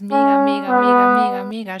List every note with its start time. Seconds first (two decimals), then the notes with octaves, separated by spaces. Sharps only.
0.11 C#4
0.68 B3